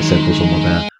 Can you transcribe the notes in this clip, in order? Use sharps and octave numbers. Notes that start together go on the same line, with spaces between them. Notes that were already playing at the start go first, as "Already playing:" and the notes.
Already playing: D#3 F#3 G#3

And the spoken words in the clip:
jeg ser på som at jeg